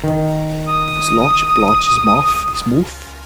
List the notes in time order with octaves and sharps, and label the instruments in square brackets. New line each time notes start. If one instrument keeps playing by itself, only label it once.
[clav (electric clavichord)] D#3
[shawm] D#6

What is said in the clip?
Slot, plot, smooth, smooth,